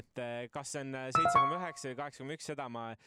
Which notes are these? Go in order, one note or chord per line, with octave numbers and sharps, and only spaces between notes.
E6
F5
C#6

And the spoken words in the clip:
et eh, kas see on eh, seitse koma üheksa või kaheksa koma üks, seda ma,